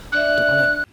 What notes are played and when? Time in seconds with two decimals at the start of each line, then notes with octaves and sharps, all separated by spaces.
0.12 D4 D5 E5 F#6